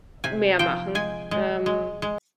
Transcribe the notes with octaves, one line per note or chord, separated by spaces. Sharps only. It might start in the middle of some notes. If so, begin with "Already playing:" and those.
C3 G#5
F3 G5
G#3 G#5
G#3
G#3
G#3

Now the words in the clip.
mehr machen? Ähm,